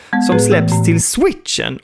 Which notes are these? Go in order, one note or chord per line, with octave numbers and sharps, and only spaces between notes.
G#3 B3
A2 G#4 B4
E3 A3
A2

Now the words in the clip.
Som släpps till switchen.